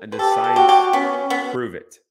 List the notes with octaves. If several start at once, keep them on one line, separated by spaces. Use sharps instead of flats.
B4
G4 A4
B4
A4
F#4 G4
G4
B3 C#4
B3